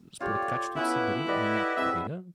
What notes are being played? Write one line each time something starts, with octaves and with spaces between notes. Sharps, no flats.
F4 G4 A4 C#5 D5
B3 C#4 E4 B4
G4 A4 B4 D5 D#5 F#5
C4 E4 G#4 E5